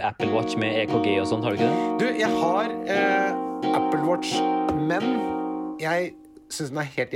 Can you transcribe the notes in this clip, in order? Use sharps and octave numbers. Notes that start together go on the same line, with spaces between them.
F#3 A#3 D#4 F#4
F#3 A#3 D#4 F#4
F#3 A#3 D#4 F#4
F#3 A#3 D#4 F#4
F#3 C4 D#4 A#4
F#3 C4 D#4 A#4
F#3 C4 D#4 A#4
F#3 C4 D#4 A#4